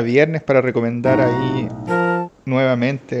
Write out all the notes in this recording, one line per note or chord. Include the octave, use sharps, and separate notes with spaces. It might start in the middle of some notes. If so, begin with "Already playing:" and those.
B1 A2 D#4 F#4 A#5
F3 A#4 A5